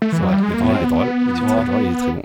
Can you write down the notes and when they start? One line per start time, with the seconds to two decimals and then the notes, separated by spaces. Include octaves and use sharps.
0.02 A3
0.12 E3
0.23 F#3
0.33 G3
0.43 G#3
0.54 A#3
0.64 B3
0.74 C4
0.84 B3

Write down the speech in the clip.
C'est vrai. mais déjà, Ouais. il est drôle. Il Tu est très drôle, il est très bon.